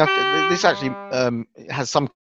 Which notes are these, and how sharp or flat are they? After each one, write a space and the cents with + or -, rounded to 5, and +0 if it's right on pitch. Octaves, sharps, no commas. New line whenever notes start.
G4 -25
G3 +30